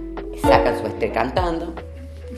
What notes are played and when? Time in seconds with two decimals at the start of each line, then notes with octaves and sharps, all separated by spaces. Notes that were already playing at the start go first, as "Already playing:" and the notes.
Already playing: E4
0.44 D4 F4 A#4 C#5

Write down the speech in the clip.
sacan su estrés cantando,